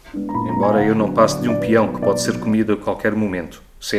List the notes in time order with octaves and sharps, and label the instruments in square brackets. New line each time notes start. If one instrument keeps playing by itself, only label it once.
[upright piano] G#3 B3 D4
A#5
A#2 B5
A#5
G#3 B3 D4
G#5
F5
D3 F#5
F#3 B3 D4
D3 D5
F#3 B3 D4
D5
B2 B4
F#3 B3 D#4
B2 D5
F#3 B3 D#4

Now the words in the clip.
Embora eu não passe de um peão que pode ser comido a qualquer momento, se